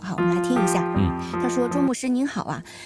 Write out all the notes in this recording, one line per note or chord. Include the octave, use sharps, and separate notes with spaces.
F3 F4
F3 G4
F2
F3
F3